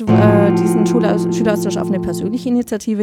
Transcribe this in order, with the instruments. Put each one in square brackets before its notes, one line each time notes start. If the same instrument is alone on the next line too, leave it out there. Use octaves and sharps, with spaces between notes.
[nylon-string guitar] A2 F3 F#4